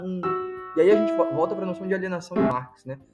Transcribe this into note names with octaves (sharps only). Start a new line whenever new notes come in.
F#4 E6
E4
C3 G#3 A3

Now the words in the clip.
Um... E aí a gente volta para a noção de alienação em Marx, né?